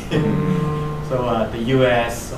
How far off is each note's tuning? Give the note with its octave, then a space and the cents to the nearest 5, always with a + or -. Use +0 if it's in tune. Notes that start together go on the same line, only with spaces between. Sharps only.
D3 +40